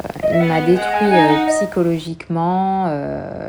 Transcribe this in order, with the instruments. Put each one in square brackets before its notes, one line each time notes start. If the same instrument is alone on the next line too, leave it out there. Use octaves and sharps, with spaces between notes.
[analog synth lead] D#5
E5
[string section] B3 [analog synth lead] F#5
[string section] G#3 [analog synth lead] F#5
[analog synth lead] G#5
F#5
[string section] D#4 [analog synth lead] G#5
[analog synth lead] F#5
D#5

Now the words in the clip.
il m'a détruit psychologiquement.